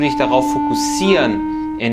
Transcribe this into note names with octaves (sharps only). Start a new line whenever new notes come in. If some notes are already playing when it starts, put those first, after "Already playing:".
Already playing: D4
F4
D#4